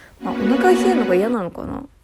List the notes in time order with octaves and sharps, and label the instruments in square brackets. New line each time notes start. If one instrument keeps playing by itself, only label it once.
[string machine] A#3 B3 C#4 F#4 B4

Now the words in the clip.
まあお腹が冷えるのが嫌なのかな。